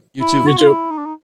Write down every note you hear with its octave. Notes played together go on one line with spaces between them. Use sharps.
E4
F#4
F4
E4
D#4
D4
D#4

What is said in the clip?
You too. You too.